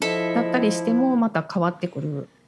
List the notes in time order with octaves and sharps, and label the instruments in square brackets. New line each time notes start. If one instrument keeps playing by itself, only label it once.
[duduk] F3 [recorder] E4 [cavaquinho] A4 E5 [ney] D#5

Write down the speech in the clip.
だったりしてもまた変わってくる